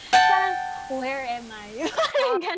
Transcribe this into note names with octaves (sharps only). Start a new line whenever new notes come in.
F#5 G5 A5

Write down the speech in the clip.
so parang, where am I? parang, ganun.